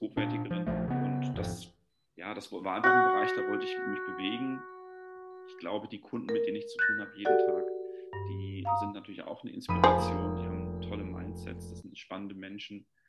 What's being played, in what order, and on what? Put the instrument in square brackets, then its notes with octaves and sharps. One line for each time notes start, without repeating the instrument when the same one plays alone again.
[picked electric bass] A#2 D4
F3
A#1 E2 F3 A3
C#3 B3
G#1 F2
[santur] F#4 F#5
[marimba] A#4
F#6 G6 A6 A#6
F#4 G4 A4 D5 F#5
G2
F5 A#5 D#6
[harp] F1 B5 D#6
[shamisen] F3 G#4 C5
[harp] A#3